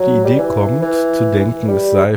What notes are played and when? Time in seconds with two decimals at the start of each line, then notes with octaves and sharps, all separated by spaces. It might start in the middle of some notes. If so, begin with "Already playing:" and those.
Already playing: F#3
0.25 G3
0.38 E3
0.82 E3
1.39 E3
1.68 G3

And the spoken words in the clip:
die Idee kommt, zu denken, es sei